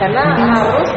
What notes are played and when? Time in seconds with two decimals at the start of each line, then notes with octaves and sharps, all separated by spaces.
0.24 E3
0.37 A#3
0.55 D#5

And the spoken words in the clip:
Karena harus